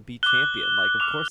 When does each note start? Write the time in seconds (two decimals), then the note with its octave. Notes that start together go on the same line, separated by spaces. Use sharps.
0.23 D6 F#6 G7
1.00 D6 F6 F7